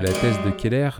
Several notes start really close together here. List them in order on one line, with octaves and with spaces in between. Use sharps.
F#2 G3 G#3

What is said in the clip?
la thèse de Keller,